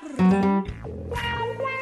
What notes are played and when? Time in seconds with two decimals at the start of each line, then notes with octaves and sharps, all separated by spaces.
0.19 F#3
0.31 G3
0.43 G3